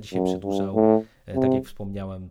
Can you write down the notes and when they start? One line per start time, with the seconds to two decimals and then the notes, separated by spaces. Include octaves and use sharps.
0.13 F#2
0.43 G2
0.74 A2
1.35 C3